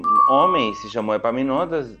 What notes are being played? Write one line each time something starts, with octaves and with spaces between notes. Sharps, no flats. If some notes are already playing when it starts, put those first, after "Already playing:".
D6
C#6
C#6